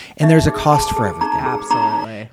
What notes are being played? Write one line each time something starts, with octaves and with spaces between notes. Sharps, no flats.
D#4 E5
G#4
G#4 A5
G#4
D#4 A#5
G#4
D#4 A#5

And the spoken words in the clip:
and there's a cost for everything. Absolutely.